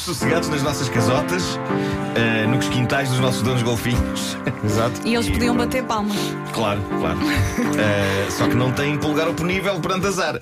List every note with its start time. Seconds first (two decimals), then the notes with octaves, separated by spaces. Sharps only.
0.21 A2 F3 A3 C4 F4
0.95 A2 F3 A3 C4 F4
1.69 D3 G3 D4 G4
2.44 D3 G3 D4 G4
3.19 G2 G3 C4
3.93 G2 G3 C4
4.67 D3 G3 D4 F4
5.41 D3 G3 D4 F4
6.16 D3 G3 F4
6.90 D3 G3 F4
7.64 G2 D3 G3
8.38 G2 D3 G3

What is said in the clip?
sossegados nas nossas casotas, ah, nos quintais dos nossos donos golfinhos. Exato. E eles E podiam pronto. bater palmas. Claro, claro. Uh, só que não tem polegar oponível perante azar.